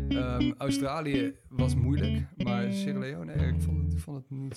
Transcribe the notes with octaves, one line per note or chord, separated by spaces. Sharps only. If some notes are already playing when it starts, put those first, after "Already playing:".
Already playing: C#2 C#3
C#4
D4
C#4
C#4
E2 C#3 B3
G3
A3
F#3
G3
E2 D3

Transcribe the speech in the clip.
ehm, Australië was moeilijk, maar Sierra Leone, eh, ik vond, het, ik vond het niet